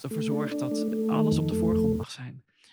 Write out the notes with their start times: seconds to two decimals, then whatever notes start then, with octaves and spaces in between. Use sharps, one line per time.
0.11 A3
0.32 D4
0.51 D4
0.71 A3
0.92 A3
1.12 D#3
1.32 F2
1.52 A3
1.72 F2